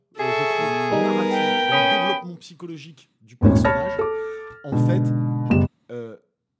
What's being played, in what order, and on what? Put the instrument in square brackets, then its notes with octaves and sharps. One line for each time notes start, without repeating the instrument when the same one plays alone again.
[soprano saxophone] G#4 [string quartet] A4 E5 C#6
[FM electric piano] G3 D#4 [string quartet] B3 A#4 B4
[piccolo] G5
[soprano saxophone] C#4 [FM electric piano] B5 D#6
[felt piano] D#1 G#1 D#2 C#4
C#5 A5 B5 F6 A6 A#6
A4 D6
G#2 B2 D3
F#1 G3 B3 E7